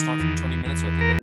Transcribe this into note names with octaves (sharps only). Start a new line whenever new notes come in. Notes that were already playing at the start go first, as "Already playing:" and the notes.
Already playing: D#3
E2
E2
A#4